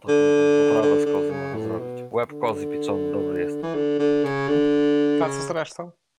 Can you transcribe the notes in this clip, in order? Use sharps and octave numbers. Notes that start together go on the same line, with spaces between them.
D3
D3
D3
C#3
A2
B2
D3
E3
D3
D3
C#3
D3
C#3